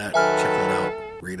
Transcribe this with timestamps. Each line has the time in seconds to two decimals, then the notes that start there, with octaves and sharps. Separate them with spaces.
0.14 D#3 F#3 A4 B4 E5 G#5 F6